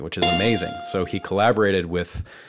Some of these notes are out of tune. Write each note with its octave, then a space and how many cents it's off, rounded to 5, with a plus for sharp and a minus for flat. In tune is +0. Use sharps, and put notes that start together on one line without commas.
F5 +0